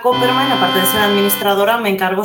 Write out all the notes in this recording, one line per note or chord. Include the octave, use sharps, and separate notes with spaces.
C3 C4 D4 B4 B5 G7